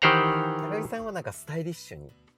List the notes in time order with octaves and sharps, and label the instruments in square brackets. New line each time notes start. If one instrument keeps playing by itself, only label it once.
[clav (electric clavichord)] D#3 E3 G4 C5 F#5 A#5